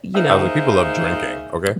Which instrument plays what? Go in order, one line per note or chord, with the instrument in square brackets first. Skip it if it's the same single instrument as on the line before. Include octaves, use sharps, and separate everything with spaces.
[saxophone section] A#3 D#4 G#4 C5 E5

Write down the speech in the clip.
you I know, was like, people love drinking. Okay.